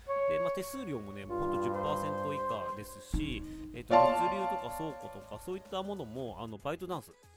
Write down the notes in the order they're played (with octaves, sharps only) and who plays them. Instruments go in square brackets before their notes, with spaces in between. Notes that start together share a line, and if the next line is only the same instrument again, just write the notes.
[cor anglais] C#5
[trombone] G2 [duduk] F4
[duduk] C5
[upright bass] D#4
[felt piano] C#5 D5 F5 A5 C6